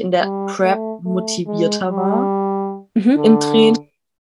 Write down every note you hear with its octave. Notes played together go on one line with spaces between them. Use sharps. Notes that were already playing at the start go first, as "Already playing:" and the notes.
G3
A3
A3
G#3
G3
D3